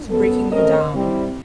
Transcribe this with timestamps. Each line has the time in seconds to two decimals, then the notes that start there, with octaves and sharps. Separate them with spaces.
0.10 F#2 B3 A4
0.52 A3 C4 C#4 A#4 C#5 D#5
0.95 G3 C4 E4